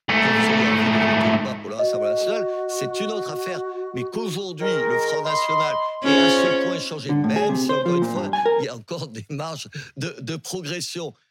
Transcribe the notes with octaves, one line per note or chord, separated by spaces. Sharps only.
G#2 A3
F#4 D#5
D#3 G#3 A#4
D#5 B5 C6
G#2 C#4 F4
D3
A2
G#4
C3
C5
F3
A#2
G2
G#5
A#4